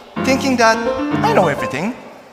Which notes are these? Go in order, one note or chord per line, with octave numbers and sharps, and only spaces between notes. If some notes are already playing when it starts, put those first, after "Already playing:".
G2 F3 G#3
A#3
C4
D4
G2 D3 G#3 D#4
D5
D5
C5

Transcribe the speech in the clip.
thinking that I know everything.